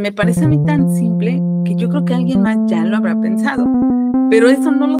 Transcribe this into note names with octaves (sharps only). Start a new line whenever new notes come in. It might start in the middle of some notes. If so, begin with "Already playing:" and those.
F3
F3
C3
D3
E3
F3
G3
A3
B3
C4
B3
C4
B3
C4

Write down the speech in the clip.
me parece a mí tan simple que yo creo que alguien más ya lo habrá pensado. Pero eso no lo